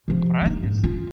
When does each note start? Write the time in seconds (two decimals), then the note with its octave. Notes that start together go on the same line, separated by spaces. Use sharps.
0.08 C3 F3
0.41 A#3 D#4
0.63 G#2
0.84 F4